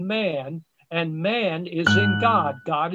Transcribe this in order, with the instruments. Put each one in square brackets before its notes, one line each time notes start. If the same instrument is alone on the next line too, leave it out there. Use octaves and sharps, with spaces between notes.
[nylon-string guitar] G#2 [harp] F#6